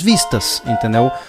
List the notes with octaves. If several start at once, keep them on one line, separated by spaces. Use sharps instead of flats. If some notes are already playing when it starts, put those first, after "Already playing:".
F5 A#5 C6
D#4 A4 B4 C6
B4 F5 F#5 A#5
C5 F5 A5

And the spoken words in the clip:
vistas, entendeu?